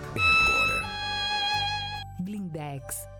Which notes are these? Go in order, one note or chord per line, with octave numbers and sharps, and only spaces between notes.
E6
G#5